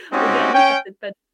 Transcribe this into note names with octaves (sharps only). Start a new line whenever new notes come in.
G#3 C4 C#4 D#4 F#4 G4
C#4 G5